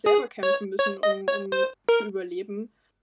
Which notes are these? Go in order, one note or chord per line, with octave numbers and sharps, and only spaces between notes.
G#4
C#5
C#5
D#5
C#5
C5
A#4